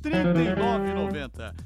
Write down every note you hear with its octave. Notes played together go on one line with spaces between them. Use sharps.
F#3
F3
E3
F#3
G3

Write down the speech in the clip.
39,90.